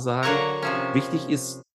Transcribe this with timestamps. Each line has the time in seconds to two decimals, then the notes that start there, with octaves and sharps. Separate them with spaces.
0.23 D3 F#3 A#3 C#5 F#5 A#5
0.62 C3 F3 C#4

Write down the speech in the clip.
sagen, wichtig ist,